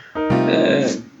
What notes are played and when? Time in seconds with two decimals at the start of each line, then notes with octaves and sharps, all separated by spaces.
0.15 D#4 A#4
0.30 C3 G3 A3 A#3 C4 F4